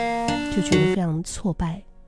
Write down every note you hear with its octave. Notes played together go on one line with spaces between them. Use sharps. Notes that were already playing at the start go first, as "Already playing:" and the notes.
Already playing: A#3
D4
F#3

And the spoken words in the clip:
就觉得非常挫败，